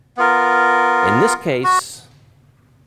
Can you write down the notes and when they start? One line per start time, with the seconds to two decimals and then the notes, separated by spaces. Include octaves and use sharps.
0.17 B3 F4 A#4
1.64 F#4